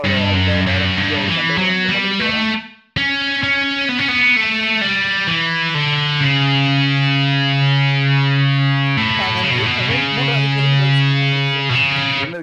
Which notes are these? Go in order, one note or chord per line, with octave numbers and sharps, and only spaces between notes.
G2
F#2
F#2
G2
E3
F#3
G3
A3
C#4
C#4
B3
C#4
B3
A3
G3
E3
D3
C#3
A2
C#3
B2
A2
B2
C#3
B2
C#3